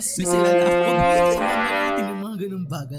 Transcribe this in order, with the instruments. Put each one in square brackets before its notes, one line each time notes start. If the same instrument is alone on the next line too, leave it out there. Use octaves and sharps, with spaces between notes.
[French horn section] F3
G2